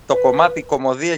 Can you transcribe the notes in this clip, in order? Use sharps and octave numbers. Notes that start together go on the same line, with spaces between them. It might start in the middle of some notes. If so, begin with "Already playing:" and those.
B4